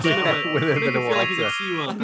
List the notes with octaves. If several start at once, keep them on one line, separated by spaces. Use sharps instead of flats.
C#6 D6 A#6 D7 F7 F#7
E6 B6 F7
B6 C7 D#7
C#6 G#6 A#6 D#7 F7
D6 F6 C7 D#7 G7